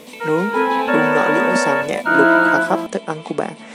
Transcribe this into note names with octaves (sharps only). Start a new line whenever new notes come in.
A#4
C4 A4 G#5 B5
B3 A#4 C#5 D5 A5
F3 D#4 E4 F6 F#6